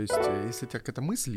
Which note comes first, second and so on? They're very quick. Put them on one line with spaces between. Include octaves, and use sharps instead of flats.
B4 E5 A4 F#4 D5